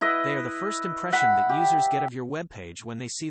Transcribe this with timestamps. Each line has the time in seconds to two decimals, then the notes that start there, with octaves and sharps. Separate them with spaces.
0.01 E4 B4 D#5
1.12 F#5 B5
1.49 G4